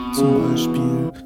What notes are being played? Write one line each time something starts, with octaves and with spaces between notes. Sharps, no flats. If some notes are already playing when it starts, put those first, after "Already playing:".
Already playing: B2
C#3
E3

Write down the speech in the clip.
zum Beispiel